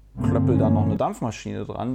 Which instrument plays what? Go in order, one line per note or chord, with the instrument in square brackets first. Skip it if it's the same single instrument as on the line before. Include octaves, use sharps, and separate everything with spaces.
[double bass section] B1 G2 D3 A3 A#3 C4
G2 D#3 E3 A#3 C#4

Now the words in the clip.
klöppel da noch eine Dampfmaschine dran.